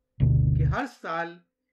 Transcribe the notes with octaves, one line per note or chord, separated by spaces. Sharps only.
F#1 D2 B2 D3